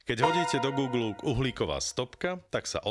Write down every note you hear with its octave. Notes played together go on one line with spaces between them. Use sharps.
B4 F5 A#5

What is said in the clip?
Keď hodíte do Google uhlíková stopka, tak sa o